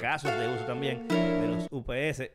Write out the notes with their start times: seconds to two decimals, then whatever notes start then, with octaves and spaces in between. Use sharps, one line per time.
0.25 F#4 A4 F5
0.77 A#3
1.10 F3 D4 E4 A#4 C#5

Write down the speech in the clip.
casos de uso también de los UPS.